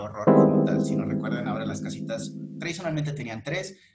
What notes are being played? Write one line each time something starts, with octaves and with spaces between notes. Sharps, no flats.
D#3 G3 G#3 B3 C4 E4